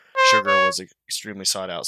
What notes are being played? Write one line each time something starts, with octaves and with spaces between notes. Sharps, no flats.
C5
C#5